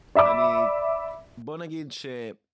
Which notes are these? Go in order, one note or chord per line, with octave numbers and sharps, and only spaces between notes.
D5 E5 B5 D6